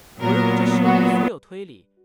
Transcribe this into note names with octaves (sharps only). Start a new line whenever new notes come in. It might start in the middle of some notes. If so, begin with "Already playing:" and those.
A#2 F#3 B3 A#4
F#4